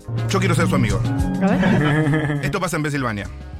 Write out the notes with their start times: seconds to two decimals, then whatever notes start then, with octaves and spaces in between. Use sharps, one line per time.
0.08 A#2
0.24 A#2
0.40 A#2
0.57 F#3
0.73 A#2
0.89 A#2
1.06 C#4
1.22 F#3
1.39 F#3
1.55 F#3
1.70 D3
1.87 D3
2.03 C#4
2.19 D3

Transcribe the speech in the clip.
Yo quiero ser su amigo. A ver. Esto pasa en Pensilvania.